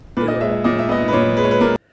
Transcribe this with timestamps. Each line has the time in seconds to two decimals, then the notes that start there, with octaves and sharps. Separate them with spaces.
0.17 A#2 B4
0.28 D#5
0.40 G#3 E5
0.64 A#2 D#5
0.79 E5
0.89 B3 D#5
1.08 B4
1.12 A#2 C#5
1.37 G#3 B4
1.44 C#5
1.51 B4
1.61 A#2 A#4